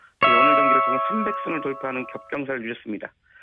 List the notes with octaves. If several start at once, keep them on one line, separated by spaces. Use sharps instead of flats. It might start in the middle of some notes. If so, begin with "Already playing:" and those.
C#5 E5